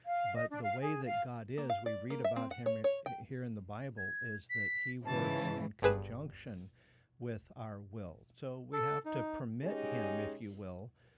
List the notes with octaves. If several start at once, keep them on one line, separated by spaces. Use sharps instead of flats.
F5
D#5
D4
F5
G#4
F5
A#3
F5
D5
A#3
E5
C4
F#5
C#5
C#5
G5
G#6
B6
G#2 C#3 E3 A5
G1 G2 G#4 B4 E7
A4
D#4
G#3 C#4 D#4 G4 G#4